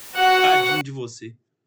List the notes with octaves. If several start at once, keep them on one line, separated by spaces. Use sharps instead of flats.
F#4 F#5